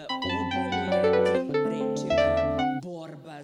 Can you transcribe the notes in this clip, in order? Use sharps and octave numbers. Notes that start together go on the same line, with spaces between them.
C4 B5
F#2 B5
A5
C4
G5
F#3
F#2 F#5
F#3 D5
F#2 A4
B4
F#3
D5
C4 C5
D3
A4
A3
C4
D3
E2 E5
D5
E2
E5
D3
C4 F#5